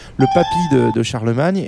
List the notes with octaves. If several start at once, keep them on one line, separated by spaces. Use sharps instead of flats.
G5
G#5
A5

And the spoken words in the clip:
le papy de, de Charlemagne.